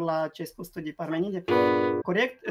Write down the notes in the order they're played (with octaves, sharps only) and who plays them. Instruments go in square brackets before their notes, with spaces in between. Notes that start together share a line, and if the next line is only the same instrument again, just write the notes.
[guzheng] G2 A#2 [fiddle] B3 [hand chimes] F4 G#4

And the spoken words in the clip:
la ce ai spus tu de Parmenide, corect,